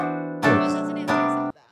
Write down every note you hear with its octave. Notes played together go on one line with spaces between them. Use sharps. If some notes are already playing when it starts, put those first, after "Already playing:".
Already playing: E3 B3 D4 F#4 C5
C3 F#3 A3 D4 A4
C3 G3 B3 D4